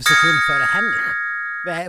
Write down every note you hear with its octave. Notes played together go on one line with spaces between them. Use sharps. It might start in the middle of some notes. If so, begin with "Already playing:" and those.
D#6 F6 G#6 A#6 C#7